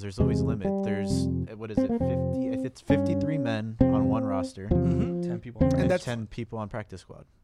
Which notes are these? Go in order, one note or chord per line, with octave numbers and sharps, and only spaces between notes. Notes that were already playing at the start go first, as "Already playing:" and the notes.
E2 C3 G#3
G3
F2 C3
C4
A#3
F2 C3 C4
G2 C#4
F2 C3 C4
E2 C3 F3
E2 C#3 C4